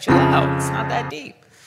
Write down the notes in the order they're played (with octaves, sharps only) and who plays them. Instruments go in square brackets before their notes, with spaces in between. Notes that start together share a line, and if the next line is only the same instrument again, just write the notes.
[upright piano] F2 C#3 F3